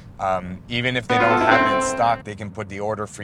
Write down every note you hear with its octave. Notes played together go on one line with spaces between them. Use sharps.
B3
F4
A4
E4
C4